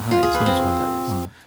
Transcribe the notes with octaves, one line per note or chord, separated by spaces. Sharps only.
F4
G#4
B4
C4